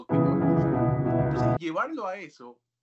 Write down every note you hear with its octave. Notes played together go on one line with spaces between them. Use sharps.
C#3 E3 B3 E4
F#2
C#3 E3 B3 E4
C#2
B2 B3 E4
C#2
B2 B3 E4
C#2
B2 B3 E4